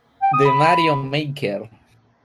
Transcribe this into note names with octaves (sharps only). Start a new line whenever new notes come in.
G5
D#6
B5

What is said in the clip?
de Mario Maker.